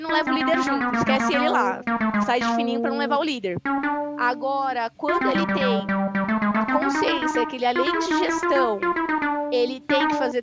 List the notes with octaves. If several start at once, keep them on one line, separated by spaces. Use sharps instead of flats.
E4
C4
C4
C4
C#4
B3
A#3
A3
A#3
B3
A#3
A3
G#3
A#3
C#4
D4
F4
C4
G3
G3
G3
G3
G3
A3
G#3
A3
C4
C#4
D#4
E4
D#4
D#4
F4
F4
E4
D#4
E4
F4
F4
F4
E4
D#4
D4
D4
D#4
D4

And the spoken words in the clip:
não leva o líder junto. Esquece ele lá. Sai de fininho para não levar o líder. Agora quando ele tem a consciência que ele, além de gestão, ele tem que fazer